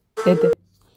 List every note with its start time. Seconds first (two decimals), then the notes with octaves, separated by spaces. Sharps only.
0.17 A4
0.33 A#4